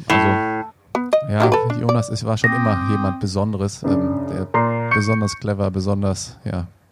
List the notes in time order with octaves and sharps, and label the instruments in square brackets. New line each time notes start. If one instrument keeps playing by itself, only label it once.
[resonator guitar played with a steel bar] A2
[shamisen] B3
D#5
D#3 F#3 G4
A4 B4
D4
D5
[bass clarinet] C4 [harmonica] G5 D6 D#6 [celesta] A#6
[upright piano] F#2 C#3 D4
A#2 A#5 C6 C7
C#6 G6 C#7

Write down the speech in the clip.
Also. Ja, Jonas ist, war schon immer jemand Besonderes, ähm, der besonders clever, besonders ja,